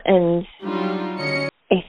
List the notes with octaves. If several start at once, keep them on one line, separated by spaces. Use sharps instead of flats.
F#3 G3 D4 D#4 F4
D3 F#3 C#4 D#5 C#7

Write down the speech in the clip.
and I